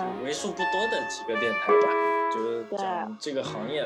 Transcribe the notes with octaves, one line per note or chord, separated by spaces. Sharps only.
A5
D5
E4 G#4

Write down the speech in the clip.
为数不多的几个电台吧，就是讲这个行业。